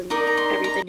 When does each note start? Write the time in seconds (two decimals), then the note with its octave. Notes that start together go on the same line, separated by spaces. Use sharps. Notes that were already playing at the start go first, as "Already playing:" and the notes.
0.10 D#4 A#4 D5 D#6
0.27 A#5
0.37 C6
0.64 A#5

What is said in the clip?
and everything